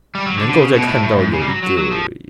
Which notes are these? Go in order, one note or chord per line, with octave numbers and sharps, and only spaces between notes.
G3
F#3
D3
D3
C#3
B2
A2
A2
G#2
C#3
G3
F#3
F#3
F#3
F3